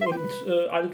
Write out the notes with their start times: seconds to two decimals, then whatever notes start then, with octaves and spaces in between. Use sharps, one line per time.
0.01 E5
0.06 C6
0.12 G5
0.17 B4